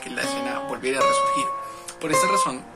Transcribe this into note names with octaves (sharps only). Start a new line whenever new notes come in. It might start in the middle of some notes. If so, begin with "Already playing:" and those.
C#4
C#5
C5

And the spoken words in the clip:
que la escena volviera a resurgir. Por esta razón